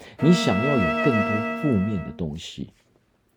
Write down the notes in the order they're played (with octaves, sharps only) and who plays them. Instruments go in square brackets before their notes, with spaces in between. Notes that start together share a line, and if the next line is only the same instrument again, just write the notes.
[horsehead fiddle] A#3 E5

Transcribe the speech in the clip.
你想要有更多负面的东西。